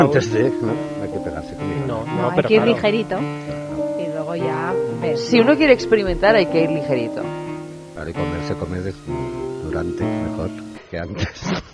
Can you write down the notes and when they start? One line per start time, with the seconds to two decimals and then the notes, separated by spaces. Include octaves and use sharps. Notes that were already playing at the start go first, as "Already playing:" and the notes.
Already playing: D#4 F4
0.19 F4
0.31 D#4
0.43 F4
0.65 D3 D#4
0.76 D4
0.86 D#4
1.12 C4
1.59 D3
2.06 D#3
2.52 D3 F3
2.84 D3
3.15 D3
3.46 D4
3.69 D#4
3.77 D4
4.39 C3 G4
4.70 A#4
4.86 A#2
5.02 A#4
5.33 C3 A4
5.80 F4
6.27 D3 D4
6.49 C4
6.58 D4
6.89 D#4
7.20 D#3 F4
8.15 D3
9.08 C3 F4
9.39 G4
9.63 D#4
9.70 F4
10.01 A2 D#4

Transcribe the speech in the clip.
Antes de, ¿no? No hay que pegarse con No, No, no, hay pero que ir claro. ligerito Claro. y luego ya ver. Si ¿no? uno quiere experimentar, hay que ir ligerito. Claro, y comer se come des- durante, mejor que antes.